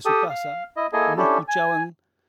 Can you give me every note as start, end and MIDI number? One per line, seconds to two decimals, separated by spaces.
0.06 0.24 67
0.06 0.24 69
0.06 0.24 87
0.30 0.63 77
0.77 0.87 64
0.77 0.87 75
0.93 1.13 58
0.93 1.13 64
0.93 1.13 68
0.93 1.13 69
0.93 1.13 75
0.93 1.13 80
1.17 1.38 61
1.17 1.38 62
1.17 1.38 64
1.17 1.38 67
1.17 1.38 69
1.48 1.83 80